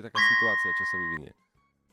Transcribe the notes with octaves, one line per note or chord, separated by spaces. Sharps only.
C6 C#6 G#6 A#6 B6